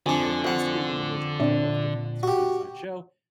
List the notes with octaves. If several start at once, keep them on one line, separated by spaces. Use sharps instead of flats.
F2 D3 D4 G#5
F2 F#5
A#2 C4 D4
F#4 G4